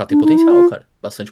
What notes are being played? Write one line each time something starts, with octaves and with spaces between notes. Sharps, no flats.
D4
D#4
E4
F4